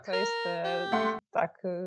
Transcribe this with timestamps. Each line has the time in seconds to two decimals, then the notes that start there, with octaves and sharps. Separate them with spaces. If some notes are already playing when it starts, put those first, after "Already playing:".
0.13 A#4
0.64 G4
0.92 A3 F#5 C6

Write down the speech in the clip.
Bo to jest tak,